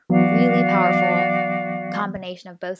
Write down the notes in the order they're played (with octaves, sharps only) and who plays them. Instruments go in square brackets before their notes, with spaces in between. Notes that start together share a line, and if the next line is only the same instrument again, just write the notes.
[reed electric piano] E3 F#3 B3 [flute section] F#4 D5 F5